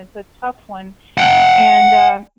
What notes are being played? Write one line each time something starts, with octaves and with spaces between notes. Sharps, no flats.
F#5 G5